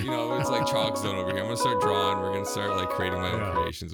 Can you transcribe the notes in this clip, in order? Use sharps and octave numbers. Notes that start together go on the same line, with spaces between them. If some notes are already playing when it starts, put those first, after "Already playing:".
Already playing: F#4
D#4
C#4
B3
C#4
C#4
C#5
B4
G#4
B4
F#5
D#5
C#5
F#5
D#5
C#5
B4